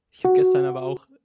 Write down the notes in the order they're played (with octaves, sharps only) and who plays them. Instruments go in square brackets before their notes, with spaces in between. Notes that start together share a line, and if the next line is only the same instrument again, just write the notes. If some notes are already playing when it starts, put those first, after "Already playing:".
[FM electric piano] F#4